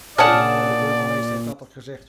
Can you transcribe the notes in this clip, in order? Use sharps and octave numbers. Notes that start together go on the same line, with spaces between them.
A#2 C#4 D4 G#4 D5 F#5 A5 F6